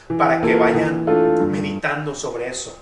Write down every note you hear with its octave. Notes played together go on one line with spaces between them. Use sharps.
E3
A#3 F4 A4
E3
A3 D4 F4 A4
G2